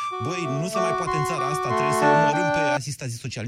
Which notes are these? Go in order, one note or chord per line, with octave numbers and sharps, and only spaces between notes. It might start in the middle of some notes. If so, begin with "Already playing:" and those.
Already playing: D6
F#4
A3
F#4 D6
F#4 C6
F#4 D6
A3 C6
D4 A5
D4 G5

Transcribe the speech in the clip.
băi, nu se mai poate în țara asta, trebuie să-i omorâm pe asistații sociali.